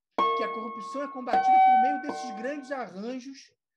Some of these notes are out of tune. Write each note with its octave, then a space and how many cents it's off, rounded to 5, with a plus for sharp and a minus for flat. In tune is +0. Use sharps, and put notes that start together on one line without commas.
C#6 -25
F#5 +45
C6 +35